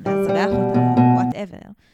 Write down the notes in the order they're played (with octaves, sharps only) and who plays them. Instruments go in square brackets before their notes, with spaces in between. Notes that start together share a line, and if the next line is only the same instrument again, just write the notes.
[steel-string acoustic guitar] G3
G3
B2
B2
B2